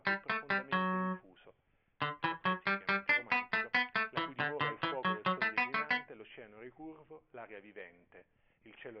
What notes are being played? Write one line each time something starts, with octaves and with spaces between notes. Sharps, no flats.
G3
A3
G3
F#3
D3
E3
F#3
G3
G3
D4
B3
A3
B3
A3
E3
D3
D3
E3
F#3
F#3
A3
B3
A3
B3